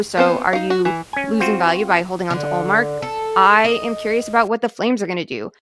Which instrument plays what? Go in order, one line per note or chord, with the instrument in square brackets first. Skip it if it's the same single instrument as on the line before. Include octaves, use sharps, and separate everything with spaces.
[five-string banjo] B3 C4 C5
D#4 F5
F#4
E3
[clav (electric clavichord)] C#4 G#5
C4 F4 F#4 C5
[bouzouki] D3
A4
D#5